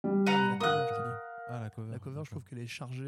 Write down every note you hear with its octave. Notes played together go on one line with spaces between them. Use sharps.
G3
B4 F#5 A#5
A#4 F5 F#5 D#6 F#6